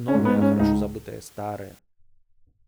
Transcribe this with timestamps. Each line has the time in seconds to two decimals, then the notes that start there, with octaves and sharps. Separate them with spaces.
0.08 C#4
0.14 G#2
0.25 B3
0.36 G#2
0.42 C#4
0.59 C#2 D#4